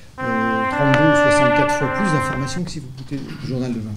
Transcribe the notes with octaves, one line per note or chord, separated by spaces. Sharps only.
C4
D4
C4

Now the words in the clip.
32 euh, ou 64 fois plus d'informations que si vous écoutez le journal de 20